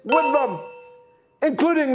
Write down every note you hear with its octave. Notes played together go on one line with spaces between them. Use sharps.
B4 A#5